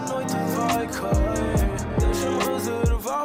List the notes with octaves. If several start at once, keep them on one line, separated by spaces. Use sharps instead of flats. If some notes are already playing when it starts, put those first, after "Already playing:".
G#2 F3 C4 D#4 A#4
A#2 G#3 D#4
G2 G3 C#4 F4 G#4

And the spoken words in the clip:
noite vai cair Deixa-me reservar